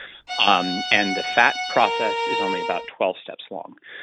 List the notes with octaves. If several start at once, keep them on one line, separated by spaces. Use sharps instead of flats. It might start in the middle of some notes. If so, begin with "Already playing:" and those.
F#5
A#4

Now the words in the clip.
Um, and the fat process is only about 12 steps long.